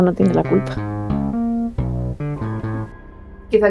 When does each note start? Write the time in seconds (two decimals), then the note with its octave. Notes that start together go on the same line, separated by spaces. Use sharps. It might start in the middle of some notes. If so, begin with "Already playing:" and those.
0.22 B2
0.44 C3
0.77 G#2
1.09 C#2
1.33 A#3
1.78 B1
2.20 D3
2.41 A2
2.63 A2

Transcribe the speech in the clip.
no tiene la culpa. Quizá